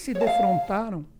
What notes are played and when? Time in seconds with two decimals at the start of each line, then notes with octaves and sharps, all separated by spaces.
0.15 C#5
0.21 A5
0.27 F5